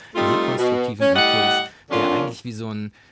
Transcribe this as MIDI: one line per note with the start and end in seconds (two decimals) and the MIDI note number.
0.16 0.53 55
0.16 0.53 57
0.16 0.53 60
0.16 0.53 63
0.16 0.53 65
0.58 0.86 47
1.00 1.12 61
1.15 1.62 45
1.15 1.62 55
1.15 1.62 75
1.15 1.62 78
1.91 2.26 41
1.91 2.26 50
1.91 2.26 58
1.91 2.26 61
1.91 2.26 62
1.91 2.26 65